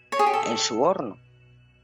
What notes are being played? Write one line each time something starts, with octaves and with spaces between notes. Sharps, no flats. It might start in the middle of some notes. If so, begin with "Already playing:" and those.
C#5
G#4
G4
A4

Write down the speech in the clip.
en su horno.